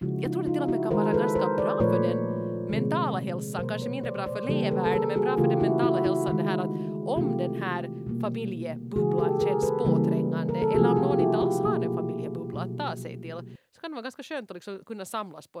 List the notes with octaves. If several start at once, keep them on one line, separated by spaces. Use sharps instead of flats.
C#3 F3 G#3 E4 F#4
D#4 F4
D#4 F4
E4 F#4
D#3 G#3 A#4 C5
A4 B4
A#4 C5
C5 D5
A#2 F3 A3 B4 C#5
C3 D#3 G#3
B2 F#3 A#3 A#4 C5
B4 C#5
C5 D5
C5 D5
C#3 E3 G3 A#3 G4 A4
A4 B4
A4
G#4 A#4
F#4 G#4
C#3 E3 A3 F4 G4
E4 F#4
E4 F#4
E4 F#4
D#3 G#3
C3 E3 A3 F4 G4
B2 G3 A#3
C#3 E3 G#3 F#4 G#4
G4 A4
G#4 A#4
A4 B4
C#3 E3 G3 A#3
A#4
A4
C3 F3 A3 F#4 G#4
F4 G4
G4
E4 F#4
F4 G4
B2 F#3 A#3 F#4 G#4
B2 F#3 A#3